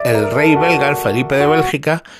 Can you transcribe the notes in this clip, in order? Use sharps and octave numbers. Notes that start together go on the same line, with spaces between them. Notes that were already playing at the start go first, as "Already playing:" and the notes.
Already playing: D5 E5
A#4
A4
F#4
F#4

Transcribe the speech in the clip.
El rey belga, el Felipe de Bélgica,